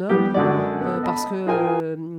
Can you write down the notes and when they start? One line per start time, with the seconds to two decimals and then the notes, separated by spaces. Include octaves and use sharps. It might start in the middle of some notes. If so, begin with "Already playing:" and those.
0.09 E3 G3 B3 G4
0.34 F#2 D3 G#3 F#4 D5
0.81 B3 A4
1.03 D#5 A5 B5
1.47 F4 G#4 A#4 G5 G#5